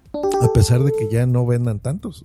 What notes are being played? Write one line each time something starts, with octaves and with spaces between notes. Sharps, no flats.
D4
G4
G4
A4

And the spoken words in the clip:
a pesar de que ya no vendan tantos.